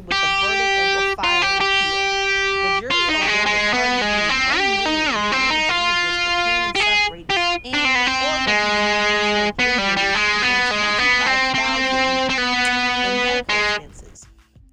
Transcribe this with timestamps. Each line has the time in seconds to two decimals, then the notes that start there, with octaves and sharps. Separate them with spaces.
0.12 G4
1.24 F4
1.42 G4
1.61 G4
2.91 F4
3.09 D#4
3.21 G3
3.27 G#3
3.46 G#3
3.74 B3
4.02 G#3
4.29 C4
4.58 G4
4.85 D#4
5.14 G#3
5.32 C4
5.50 D#4
5.69 F4
6.76 G4
6.80 G#4
7.30 G4
7.36 F4
7.74 D4
7.85 C4
7.95 B3
8.07 C4
8.47 G#3
9.59 B3
9.78 G3
9.97 G3
10.15 G#3
10.43 B3
10.71 G#3
10.98 B3
11.26 C4
11.55 C4
12.30 C4
12.38 B3
13.49 G#3